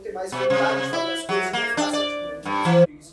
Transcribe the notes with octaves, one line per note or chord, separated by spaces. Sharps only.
B2
C3
E4
F#3
A#3
D4
D5
G2
E3